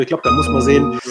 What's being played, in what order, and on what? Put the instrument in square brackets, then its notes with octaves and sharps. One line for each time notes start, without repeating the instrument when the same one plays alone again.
[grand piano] E2 [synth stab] D#6
[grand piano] A#3
B2